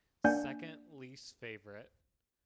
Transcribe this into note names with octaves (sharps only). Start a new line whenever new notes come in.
A#3 D4 D5 F#5 G#5 G6